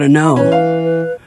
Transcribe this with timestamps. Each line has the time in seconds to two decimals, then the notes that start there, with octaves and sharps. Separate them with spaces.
0.23 E4 B5
0.36 E3 C#4 B4
0.52 F5
0.84 B4